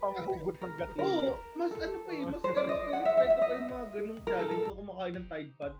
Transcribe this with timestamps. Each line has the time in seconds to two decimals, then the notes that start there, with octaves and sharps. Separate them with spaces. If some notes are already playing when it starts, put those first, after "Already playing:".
Already playing: B4
0.61 A#4
0.99 A#4
1.71 A4
2.44 C5
2.57 D5
2.69 D#5
2.93 F#5
3.05 E5
3.17 E5
3.30 E5
3.42 D#5
4.27 A#4
4.39 A4
4.51 A4